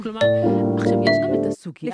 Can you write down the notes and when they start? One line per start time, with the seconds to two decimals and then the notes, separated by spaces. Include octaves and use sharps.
0.21 A2 D5
0.42 G3 A#3 D4 F4
0.63 A2
0.85 G3 A#3 D4 F4
1.06 D3 E5
1.28 A3 D4 G4 C5